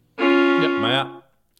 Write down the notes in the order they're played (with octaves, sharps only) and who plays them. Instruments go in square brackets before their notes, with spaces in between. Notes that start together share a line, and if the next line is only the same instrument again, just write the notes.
[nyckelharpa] C#4 F4